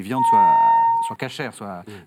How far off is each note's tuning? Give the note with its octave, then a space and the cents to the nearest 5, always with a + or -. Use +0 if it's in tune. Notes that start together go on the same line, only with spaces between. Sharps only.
A#5 -25